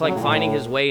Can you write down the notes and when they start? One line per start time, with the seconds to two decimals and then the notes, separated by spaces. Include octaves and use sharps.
0.01 C#3
0.08 F#3
0.14 A2
0.21 A#2
0.28 A2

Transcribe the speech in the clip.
like finding his way